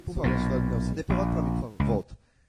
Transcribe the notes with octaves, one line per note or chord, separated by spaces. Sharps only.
B1 A#2
A#1
C#2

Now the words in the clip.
Por sobre favor. a história de Nelsinho. Depois volta pra mim, por favor. Volto.